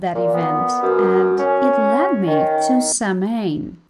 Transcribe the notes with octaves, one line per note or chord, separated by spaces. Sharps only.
A#2
B3
F#2
C#4
D#3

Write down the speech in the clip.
that event. And it led me to Samhain.